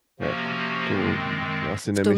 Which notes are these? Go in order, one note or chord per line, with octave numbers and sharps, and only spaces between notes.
C3 F3 A#3 C#4 F#4
F#2 D#3 G#3 C4